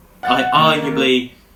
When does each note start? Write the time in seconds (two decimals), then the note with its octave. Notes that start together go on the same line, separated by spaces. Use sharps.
0.23 F#5 F#6 A6
0.55 D#3 A#3